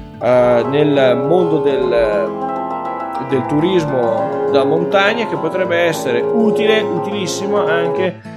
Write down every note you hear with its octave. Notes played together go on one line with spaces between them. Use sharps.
G4
G#4
A#4
C5
F3 C#5
C#3 E5
C#3 E5
G3 E5
C#3 E5
C#3 F5
F3 E5
A#2
A#2 C5
G#3 F4
E3
F4
E3
C4 G4
C4
E5
F3
A#3 E5
E3 E5
E3 E5
A#3 G4
E3
E3
F3
A#2
A#2
G3 F4
C#3 C5
C#3 C5
E3
C3
C3
A#3 A#4
F3 G4
F3 F4
G3 E4
A#2
A#2
F3 F4
C#3 G4
C#3 A#4
F3
A#2
A#2
C4 C5
C4 A#4
F3 G4
F3 F5
C#3
C#3
A#3 E5
E3
E3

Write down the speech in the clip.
eh, nel mondo del, del turismo da montagna che potrebbe essere utile, utilissimo anche